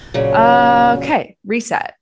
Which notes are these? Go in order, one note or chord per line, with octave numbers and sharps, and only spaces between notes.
A#2 C#3 F#3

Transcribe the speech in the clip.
uh, okay, reset.